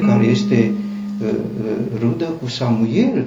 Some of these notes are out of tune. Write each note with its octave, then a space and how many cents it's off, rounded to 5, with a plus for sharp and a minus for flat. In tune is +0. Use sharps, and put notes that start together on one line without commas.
G#3 -30